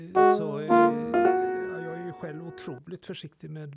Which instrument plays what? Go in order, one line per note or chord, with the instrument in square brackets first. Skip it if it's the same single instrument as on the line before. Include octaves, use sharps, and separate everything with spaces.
[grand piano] G#3 [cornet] F#4
[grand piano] A#3 [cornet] F4
[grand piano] F4
F#4